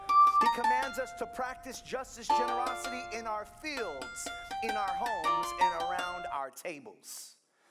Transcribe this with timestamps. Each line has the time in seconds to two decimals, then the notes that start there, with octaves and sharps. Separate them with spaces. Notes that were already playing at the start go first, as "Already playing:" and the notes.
Already playing: G4
0.09 D6
0.27 D6
0.41 A5
0.46 A#5
0.64 A5
0.82 F5
2.29 F4 A4 D5 A5
2.48 G5
2.66 F5
2.84 F5
3.77 F5
4.02 F5
4.26 F5
4.51 G5
4.69 G5
4.88 G5
5.06 A5
5.24 F4 A4 D5 A#5
5.43 C6
5.61 A#5
5.80 G5
5.99 F5